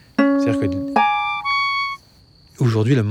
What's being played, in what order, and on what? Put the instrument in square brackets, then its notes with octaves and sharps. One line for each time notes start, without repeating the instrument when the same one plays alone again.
[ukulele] C#4
[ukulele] G#5 A#5 [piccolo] D6
[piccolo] C#6